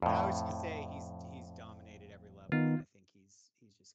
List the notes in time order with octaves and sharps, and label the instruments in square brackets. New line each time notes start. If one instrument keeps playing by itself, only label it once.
[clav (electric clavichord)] F2 A2
[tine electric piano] D#3 B3 D#4 [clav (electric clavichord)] F4